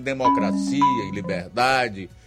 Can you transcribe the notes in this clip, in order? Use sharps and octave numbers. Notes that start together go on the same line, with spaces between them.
C#4 B5
G3
C#4
C#4
C#4 B5
D3
F3
F3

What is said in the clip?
democracia, em liberdade,